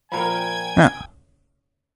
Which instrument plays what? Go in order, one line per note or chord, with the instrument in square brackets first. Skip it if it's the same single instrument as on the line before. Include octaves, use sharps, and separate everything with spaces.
[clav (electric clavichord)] A#2 F3 [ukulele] A#4 A#5 B5 [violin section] G5 G#6 [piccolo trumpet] G#5